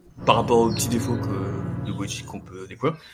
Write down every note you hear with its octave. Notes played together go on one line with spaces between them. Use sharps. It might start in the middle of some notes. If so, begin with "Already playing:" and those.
G1 D#2 A#2 C#3 E3 F3